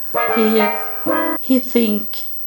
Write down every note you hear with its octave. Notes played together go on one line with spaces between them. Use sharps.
A#4 C#5 D#5 F5 D6
A4 G5
D#5 F5 G5 A#5
D4 E4 C5 C#5 D#5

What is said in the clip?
He he think